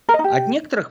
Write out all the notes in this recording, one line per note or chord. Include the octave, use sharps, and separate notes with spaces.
A#4
D#5
D#4
G4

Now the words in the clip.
А От некоторых,